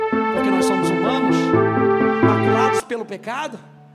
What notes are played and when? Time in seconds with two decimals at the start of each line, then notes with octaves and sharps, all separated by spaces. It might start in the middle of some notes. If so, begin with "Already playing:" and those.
Already playing: A4
0.12 A3
0.36 C4
0.60 C4
0.82 E3
1.06 C4
1.29 E3
1.53 A2 G4
1.77 A3
2.00 A3
2.23 A2
2.46 A3 A4